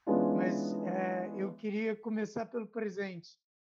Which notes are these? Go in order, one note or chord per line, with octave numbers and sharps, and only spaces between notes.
E3 G#3 B3 C#4 D4 F4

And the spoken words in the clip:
Mas é, eu queria começar pelo presente,